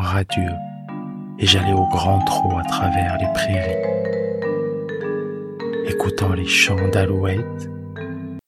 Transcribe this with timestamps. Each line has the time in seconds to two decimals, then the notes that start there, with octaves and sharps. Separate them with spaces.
0.29 D3 G3 A#3 F5
0.88 D#3 G3 B3 D4 F4
1.47 D#3 G3 B3 D4 F4 F#5
1.62 G5
1.77 G5
1.91 F#5
2.06 D#3 G3 C4 D#4 G5
2.21 G#5
2.36 G5
2.50 F#5
2.65 D#3 G3 C4 D#4 F5
2.80 G5
2.94 F5
3.09 E5
3.24 G#2 F3 G#3 E5
3.39 E5
3.54 C#5
3.64 A#4
3.69 B4
3.83 G#2 F3 G#3 C5
4.05 A#4
4.13 B4
4.42 D#3 G3 B3 D4 A#4
4.89 A4
5.01 D#3 G3 B3 D4 G#4
5.60 A#2 G3 A#3 C#4 A#4
5.73 A4
5.87 G#4
6.00 A4
6.19 A#2 G3 A#3 C#4 A4
6.67 B4
6.78 G2 D#3 G3 B3 A#4
7.37 G2 D#3 G3 B3
7.96 E3 G3 C4 A4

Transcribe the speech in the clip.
radieux et j'allais au grand trot à travers les prairies, écoutant les chants d'alouettes